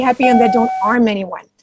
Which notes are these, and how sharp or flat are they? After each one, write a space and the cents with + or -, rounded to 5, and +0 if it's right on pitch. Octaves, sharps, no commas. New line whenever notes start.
F#5 +35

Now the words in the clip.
happy and they don't harm anyone.